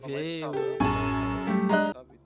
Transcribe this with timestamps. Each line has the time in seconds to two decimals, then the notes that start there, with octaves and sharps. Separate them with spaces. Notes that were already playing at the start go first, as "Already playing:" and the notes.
0.53 G4 A4
0.80 A1 F#2 A2 G#4 G#5 A5 C#6
1.47 F#3 G3 A3 G4
1.69 G#3 D4 D#5 A#5 F#6